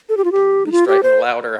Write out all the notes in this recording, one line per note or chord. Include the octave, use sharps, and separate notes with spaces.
A4
G4
F4
G4
D#4
F4
G4
C5